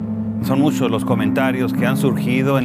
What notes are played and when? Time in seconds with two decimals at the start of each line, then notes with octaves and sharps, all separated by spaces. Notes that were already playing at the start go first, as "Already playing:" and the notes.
Already playing: G#2 F3 A3
0.41 A#2 G3 C4
1.09 A#2 G3 C4
1.77 C#3 E3 G#3 C#4
2.45 C#3